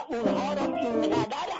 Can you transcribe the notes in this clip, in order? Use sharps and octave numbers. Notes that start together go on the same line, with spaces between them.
G3 C4 D4 C5 D#5
G3
C4 E4
E5 F5
D#4 A4 D5
C3 E4 G#4